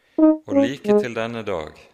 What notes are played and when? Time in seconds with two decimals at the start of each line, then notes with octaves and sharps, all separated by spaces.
0.19 D#4
0.52 C#4
0.86 G#3